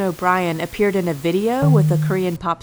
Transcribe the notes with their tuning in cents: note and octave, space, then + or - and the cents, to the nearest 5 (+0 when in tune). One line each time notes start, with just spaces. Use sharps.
D#3 -30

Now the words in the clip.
O'Brien appeared in a video with a Korean pop